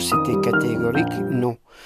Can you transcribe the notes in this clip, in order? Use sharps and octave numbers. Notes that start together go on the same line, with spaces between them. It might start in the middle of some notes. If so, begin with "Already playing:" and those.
Already playing: F2
D#3 D#6
G3
D#3 F6
F2
A#1 G6
G3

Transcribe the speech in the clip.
c'était catégorique, non.